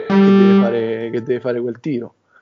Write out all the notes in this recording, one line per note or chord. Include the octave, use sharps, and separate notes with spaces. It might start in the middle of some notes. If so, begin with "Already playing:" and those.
Already playing: A4
G3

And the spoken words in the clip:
che, deve fare, che deve fare quel tiro.